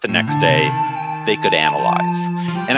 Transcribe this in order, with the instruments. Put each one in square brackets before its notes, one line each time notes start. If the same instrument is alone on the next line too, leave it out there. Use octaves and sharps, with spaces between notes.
[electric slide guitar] A2
[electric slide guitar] D3 [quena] A5
[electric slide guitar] C3
D#3
D#3
[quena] G5
A5
[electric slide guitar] F3
F3
[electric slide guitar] G3 [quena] G5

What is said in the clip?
the next day they could analyze. And